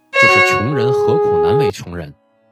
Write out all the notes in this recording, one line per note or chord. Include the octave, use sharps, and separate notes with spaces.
C#5
F#4
G#4